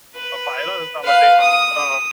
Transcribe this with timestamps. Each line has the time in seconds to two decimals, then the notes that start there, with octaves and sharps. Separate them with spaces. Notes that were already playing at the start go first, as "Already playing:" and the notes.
0.15 B4
1.03 B4 F5
1.40 D#6